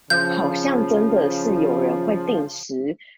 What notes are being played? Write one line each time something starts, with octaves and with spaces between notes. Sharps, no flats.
C#3 F3 G6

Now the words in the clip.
好像真的是有人会定时